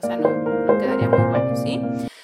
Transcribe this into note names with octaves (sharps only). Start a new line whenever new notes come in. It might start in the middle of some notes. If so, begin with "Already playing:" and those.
A#3 D5
D#3 A#4
C5
A#3
A#4
A#3
G#3 C5
C4
A#4
A#2
A#2 C5
C3 D5
A#3
C3
A#3